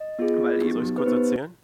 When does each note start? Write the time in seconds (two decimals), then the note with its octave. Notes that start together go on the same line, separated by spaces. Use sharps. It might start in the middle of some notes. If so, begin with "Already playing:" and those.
Already playing: D#5
0.19 B3 F4 G#4
0.62 B3 D#4 G4
0.98 B4
1.06 B3 D#4 G4 C5